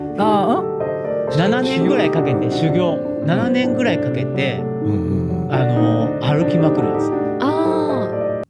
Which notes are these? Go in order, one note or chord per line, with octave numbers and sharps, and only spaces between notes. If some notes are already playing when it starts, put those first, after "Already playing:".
Already playing: D3 D4 F#4
A3
D#4 G4
D3
F#3 F#4 A4
D3 C5 D#5
A3 A#4 D5
C3 A4 C5
A4 C5
F#3
F#4 A4
A3
D#4 G4
D#3 D#4 G4
D4 F#4
C3
C4 D#4
F#3
D4 F#4
A2 D4
C4
A3
D4
A2
C4
F#3 C4
A2 D4
A3 D4
C3
F#3
A3
D#3
C3
F#3
D3 D4 F#4
A3 C4 D#4
D3 D4
F#3 C4
D4
D3
D#4 G4
A3
F#4 A4
A2 D#4 G4
D4 F#4
A3
A2
D#4 G4
F#3 A4 C5
A2 C5 D#5
A3 D5
D#5